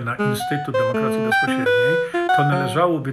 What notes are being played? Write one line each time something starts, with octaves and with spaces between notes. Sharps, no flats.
G#3
F#5
C5
A3
G5
C4
B4
F4
F#5
F#3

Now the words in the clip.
na Instytut Demokracji Bezpośredniej, to należałoby